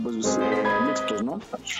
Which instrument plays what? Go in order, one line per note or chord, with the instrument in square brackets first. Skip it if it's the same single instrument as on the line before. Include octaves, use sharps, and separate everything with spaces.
[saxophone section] F#2 B2 [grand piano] G#3 C4 G#4
[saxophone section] G#2 B3 C5
[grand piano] B6
[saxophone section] C4 B4 D#5 [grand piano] B5 G#6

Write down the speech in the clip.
pues, eh, mixtos, ¿no?